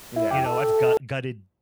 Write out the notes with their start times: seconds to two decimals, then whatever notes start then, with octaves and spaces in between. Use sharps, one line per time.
0.16 E4
0.31 G4
0.46 A4